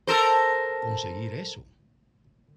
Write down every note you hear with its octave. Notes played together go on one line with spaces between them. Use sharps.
A4 A#4 C5